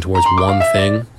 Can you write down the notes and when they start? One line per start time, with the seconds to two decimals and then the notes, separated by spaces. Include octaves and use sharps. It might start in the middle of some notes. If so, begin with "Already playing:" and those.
0.15 A#5
0.26 C6
0.38 D6
0.49 F5
0.60 E5
0.78 D5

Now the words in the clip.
towards one thing,